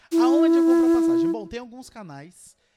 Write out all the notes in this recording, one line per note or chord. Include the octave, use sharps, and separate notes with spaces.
E4